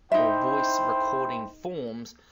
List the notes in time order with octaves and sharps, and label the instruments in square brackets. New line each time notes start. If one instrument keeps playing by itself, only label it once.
[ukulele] D#4 E5 [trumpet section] E4 C5 G5